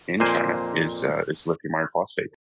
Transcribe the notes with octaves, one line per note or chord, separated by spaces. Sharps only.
F2 A#2 A#3 C5 G#5